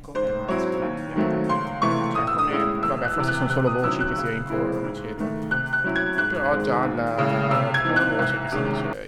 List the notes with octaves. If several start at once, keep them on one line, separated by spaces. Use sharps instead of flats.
G#2 C5
F#3 C4 E4 C#5
D#2
D#3 F#3 A3 C4
C#2 C6
C3 E3 A3 C#6
A2 D#6
E6
D#6
G#3 C#4 E4
E2 E6
F#6
C3 E3
F#6
C3 F#6
D#6
D#3 F#3 C#4 E4 E6
F#6
C#3
E3 G#3 C4 E4
G#2
D#3 A3
C3 F#6
F#6
F#3 C#4 E4
G#6
G#2 F#6
D#3 G#3 C4
D#2
C#3 G#3 C#4 E4
C3 E6
G#6
E3 C4 D#4
F#6
C2
C3 D#3 G#3 C#4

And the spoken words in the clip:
come la squadra è cambiata. Cioè, come, vabbè, forse sono solo voci che si rincorrono, eccetera. Però già la, tipo una voce che si dice